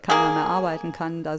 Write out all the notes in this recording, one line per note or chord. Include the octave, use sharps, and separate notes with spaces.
A#3 G#4